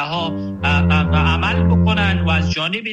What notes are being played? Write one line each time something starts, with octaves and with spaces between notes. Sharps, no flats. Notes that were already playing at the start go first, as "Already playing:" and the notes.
G2
F2
E2
F2
F2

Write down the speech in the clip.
ها عمل بکنن و از جانب